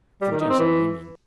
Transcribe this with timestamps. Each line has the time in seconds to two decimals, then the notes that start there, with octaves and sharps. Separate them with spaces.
0.21 G3
0.31 D#3
0.40 D#4
0.50 C4
0.59 E3